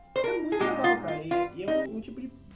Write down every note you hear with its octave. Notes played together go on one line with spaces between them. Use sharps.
C5
A#4
G#4
A#2 G#3 C4 D#4 G4
F4
F4
F4
D#4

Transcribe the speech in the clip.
Isso é muito legal, cara. E, é- e é um, um tipo de